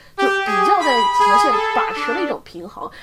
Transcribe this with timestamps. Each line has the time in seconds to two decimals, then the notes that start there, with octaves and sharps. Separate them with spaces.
0.18 G4
0.47 G#4
0.79 B5
1.19 G#4
1.52 A4
1.96 D4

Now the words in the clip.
就比较在几条线把持了一种平衡。